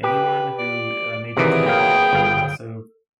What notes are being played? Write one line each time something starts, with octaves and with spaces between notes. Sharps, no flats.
G4 B4
D5
C3 D#3 E3 F#3 B3 G#4 D5
A#3 F5 G5
G1 F5